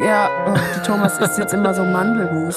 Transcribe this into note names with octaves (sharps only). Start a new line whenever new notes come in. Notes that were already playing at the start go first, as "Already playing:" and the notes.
Already playing: C#3 B4
F3
D#3 F5
F2
D#3
F#2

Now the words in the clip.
Ja, oh, die Thomas isst jetzt immer so Mandelmus.